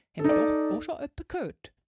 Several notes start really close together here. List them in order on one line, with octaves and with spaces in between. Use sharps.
A4 D#4 D5